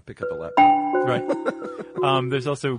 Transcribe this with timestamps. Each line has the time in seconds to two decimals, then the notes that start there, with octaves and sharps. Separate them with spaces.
0.23 B4
0.57 D4 G5 B5
0.93 F#4 C5
1.28 E4
1.62 B4
1.98 F#4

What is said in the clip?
pick up a laptop. Right. um, there's also